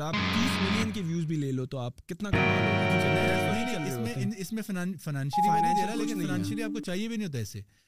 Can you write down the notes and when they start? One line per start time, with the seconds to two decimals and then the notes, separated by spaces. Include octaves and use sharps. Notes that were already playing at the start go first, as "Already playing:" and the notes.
0.13 F#2 G#3
2.33 G2 B2 D#3 F#3 A#4 E5 F#5 G5
5.33 G#5
5.94 D4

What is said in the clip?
آپ تیس ملین کے ویوز بھی لے لو تو آپ کتنا کما لو گے کیونکہ اس میں فائنینشلی لیکن فائنینشلی آپ کو چاہیے بھی نہیں ہوتا ایسے